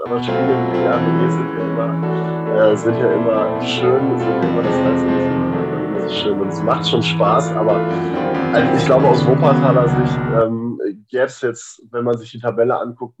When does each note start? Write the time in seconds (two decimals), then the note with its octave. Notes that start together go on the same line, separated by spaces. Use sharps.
0.06 B2
0.28 F#3 A3 C4 F4
0.49 B2
0.71 F#3 A3 C4 F4
0.92 E3
1.15 G#3 C#4
1.37 E3
1.59 G#3 C#4
1.80 E3
2.02 A3 D4 F#4 A4
2.24 E3
2.45 A3 D4 F#4 A4
2.68 A#2
2.89 F3 A3 C4 E4
3.10 A#2
3.33 F3 A3 C4 E4
3.55 B2
3.76 G3 C4 F4 A4
3.98 B2
4.20 G3 C4 F4 A4
4.43 F2
4.63 C3 F3 G#3 C4
4.86 F2
5.08 C3 F3 G#3 C4
5.29 D#3
5.52 F#3 A3 D4
5.73 D#3
5.95 F#3 A3 D4
6.16 G#2
6.38 E3 G#3
6.60 G#2
6.82 E3 G#3
7.03 E3
7.26 A3 D4 F4
7.47 E3
7.69 A3 D4 F4
7.90 F#2
8.13 D#3 G3 C4 F4
8.35 F#2
8.57 D#3 G3 C4 F4
8.78 D#2
9.00 C#3 F#3 B3 D4
9.21 D#2
9.43 C#3 F#3 B3 D4
9.65 C#2
9.87 B2 F#3 A#3 D#4
10.09 C#2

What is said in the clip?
Aber Spiele gegen RWE sind ja immer, äh, sind ja immer schön, sind ja immer das Salz in der Suppe, sagt man immer so schön. Und es macht schon Spaß, aber ich glaube, aus Wuppertaler Sicht ähm, gäbe es jetzt, wenn man sich die Tabelle anguckt,